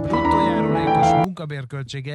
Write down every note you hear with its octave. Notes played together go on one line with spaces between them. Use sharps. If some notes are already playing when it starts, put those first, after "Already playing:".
Already playing: E3 D4
E3 B5
D4 A#5
A3
A3
E3 G#5
E3 G5
E3 F5